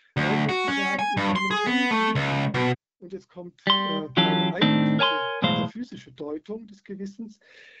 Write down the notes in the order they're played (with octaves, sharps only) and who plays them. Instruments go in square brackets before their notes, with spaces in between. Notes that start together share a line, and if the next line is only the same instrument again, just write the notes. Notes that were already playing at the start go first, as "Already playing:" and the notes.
[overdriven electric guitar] D2
F#4
C#4
G#5
G2
C6
G#4
B3
A3
C#2
B2
[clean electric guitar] G3 C6
E3 F#3 C#4 F4 G4 A4
A2 D#3 A3 C4 D4 D#4
A#4 C#5 G#5 A5 C6
B1 E2 A2 G#3 C5 F5